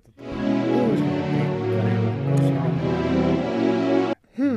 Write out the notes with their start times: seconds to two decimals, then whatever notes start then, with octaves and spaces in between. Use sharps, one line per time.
0.15 B2 G#3 C#4 E4
0.78 F#2 D3 F#3 A3 D4
1.41 A2 F#3 A#3
2.03 F#2 C#3 E3
2.64 E2 B2 G3 C4 E4
3.26 A#2 F#3 A#3 C#4 E4